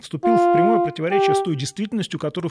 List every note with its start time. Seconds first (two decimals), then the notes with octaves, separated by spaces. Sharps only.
0.25 F4
1.11 G4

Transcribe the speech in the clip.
вступил в прямое противоречие с той действительностью, которую